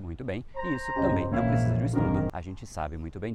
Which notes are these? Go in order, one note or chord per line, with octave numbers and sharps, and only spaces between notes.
C5 A#5
C#2 G2 C4 C#4 G4 D#5
A#1 G#2 E3 A#3 C#4 E4 C#5 F5
G#1 F#2 D3 D#3 G3 A#3 C4 A#4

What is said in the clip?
muito bem, e isso também não precisa de um estudo, a gente sabe muito bem